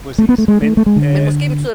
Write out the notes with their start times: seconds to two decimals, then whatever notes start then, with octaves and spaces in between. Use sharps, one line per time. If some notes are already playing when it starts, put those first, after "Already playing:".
0.18 A3
0.29 B3
0.38 A3
0.48 G#3
0.62 A3
0.77 A3
0.86 G#3
0.96 D3